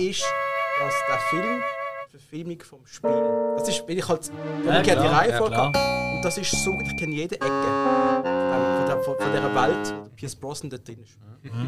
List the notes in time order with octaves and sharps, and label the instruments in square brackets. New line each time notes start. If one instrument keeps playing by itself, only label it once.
[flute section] C#5 E5
[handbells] A#3 A4 A#4 D5 A#5
[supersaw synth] D#3 D4
[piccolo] D7
[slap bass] B1 [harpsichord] C#4
[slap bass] C#2 [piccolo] D7
[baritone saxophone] C#3
[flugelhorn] C4
[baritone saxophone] F#2 [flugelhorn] C5
[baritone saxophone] G#2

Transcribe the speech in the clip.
ist das der Film die Verfilmung vom Spiel. Das ist, wenn ich halt Ja, die Reihe ja, habe. Und das ist so gut, ich kenne jede Ecke von, dem, von, der, von, von dieser Welt, wo der Pierce Brosnan dort drin ist.